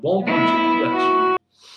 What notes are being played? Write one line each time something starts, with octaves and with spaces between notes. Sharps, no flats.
B3 E4
F#4